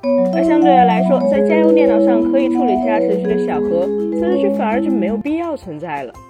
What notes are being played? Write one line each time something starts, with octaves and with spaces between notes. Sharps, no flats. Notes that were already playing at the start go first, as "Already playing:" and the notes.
B3 C#5
F#3
E4 E5
E4
F#3 F#5
F#3
F#3 E5
B3
G#3 C#5
G#3 G#4
E4 B4
E4 B4
G#3 C#5
E4
B3
E4
B3
B3 F#5
B3 E5
E4 C#5
F#3 B4
F#3
B3 G#4
B3
G#3 G#4
C#4
G#3 G#4
E4
G#3 B4
C#4
C#5
G#3
G#3
E4
G#3
G#3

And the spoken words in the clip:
而相对的来说，在家用电脑上可以处理其他程序的小核，此时却反而就没有必要存在了。